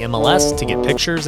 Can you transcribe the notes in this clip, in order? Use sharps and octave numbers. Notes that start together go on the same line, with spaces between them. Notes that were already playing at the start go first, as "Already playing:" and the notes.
D3
B2